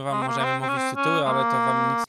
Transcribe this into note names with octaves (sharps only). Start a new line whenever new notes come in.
G#3
C4
A#3
A#3
C4
C4
C#4
C4
C#4
G#3
A#3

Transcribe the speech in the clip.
wam możemy mówić tytuły, ale to wam nic